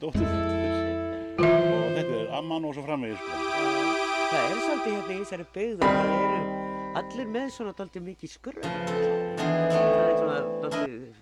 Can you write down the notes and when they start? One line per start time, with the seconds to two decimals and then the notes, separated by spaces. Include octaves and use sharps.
0.14 F2 G#3 E4 A4
1.39 D#3 E3 F#3 F4 C5 E5
3.04 E4 G4 G5 D6 D#6 D7
5.82 D#3 G3 C4 B5
8.63 C#3 F3 B4
8.87 C4 A4
9.37 D#3 E3 B3 D4 G#4 C5
9.70 A3 B3 C4 E4
10.71 D4 E4 A#4 D#5